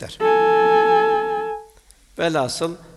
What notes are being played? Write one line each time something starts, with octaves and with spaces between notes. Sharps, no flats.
A4 G#5